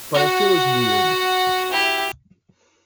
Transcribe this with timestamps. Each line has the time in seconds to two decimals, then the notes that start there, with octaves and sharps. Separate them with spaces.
0.14 F#4 F#5
1.71 E4 G4